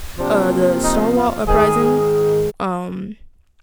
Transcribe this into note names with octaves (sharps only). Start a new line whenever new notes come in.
C3 F3 A#3 D4
D#4
F4
G#2 D#3 G#3 G#4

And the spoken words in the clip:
Uh, the Stonewall Uprising, um,